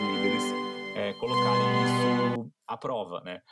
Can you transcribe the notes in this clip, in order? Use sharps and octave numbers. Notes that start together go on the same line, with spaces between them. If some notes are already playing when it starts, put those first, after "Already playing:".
Already playing: D3 G3 B3 C6
B2 G3 B3 C6
C6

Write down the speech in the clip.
líderes, é, colocarem isso à prova, né?